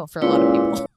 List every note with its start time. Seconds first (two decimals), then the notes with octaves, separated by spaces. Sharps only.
0.22 C#2 A#2 E4 B4 C#5